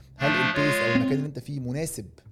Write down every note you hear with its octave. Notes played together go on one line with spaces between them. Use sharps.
F3 A3 D4
G#3 F4 C#5
C4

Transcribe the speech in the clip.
هل ال pace أو المكان اللي أنت فيه مناسب